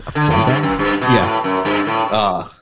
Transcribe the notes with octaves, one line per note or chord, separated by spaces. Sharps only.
D3
A2
G2
F#2
G2
B2
A2
F#2
G2
A2